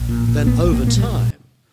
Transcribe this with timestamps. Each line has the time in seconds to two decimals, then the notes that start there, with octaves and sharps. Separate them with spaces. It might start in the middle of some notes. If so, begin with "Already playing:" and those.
Already playing: A#1
0.09 A#2
0.28 A#2
0.47 A#1 B3
0.65 A#1
0.72 A#3
0.84 A#2 A#3
0.97 G3
1.04 A#2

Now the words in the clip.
then over time